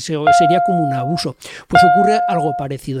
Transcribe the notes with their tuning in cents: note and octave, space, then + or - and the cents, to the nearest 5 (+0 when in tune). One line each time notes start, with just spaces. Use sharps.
F5 +0
F5 +25